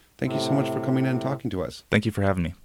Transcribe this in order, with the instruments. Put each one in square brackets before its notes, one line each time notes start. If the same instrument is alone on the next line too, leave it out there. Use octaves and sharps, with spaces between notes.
[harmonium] A2 C3